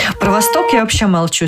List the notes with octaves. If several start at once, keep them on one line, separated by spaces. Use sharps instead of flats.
A#4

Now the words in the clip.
Про Восток я вообще молчу.